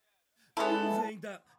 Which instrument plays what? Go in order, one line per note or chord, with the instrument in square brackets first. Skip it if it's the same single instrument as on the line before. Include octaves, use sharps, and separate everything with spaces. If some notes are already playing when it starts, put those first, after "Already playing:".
[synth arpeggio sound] G#3 C#4 E4 [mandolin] B3 A4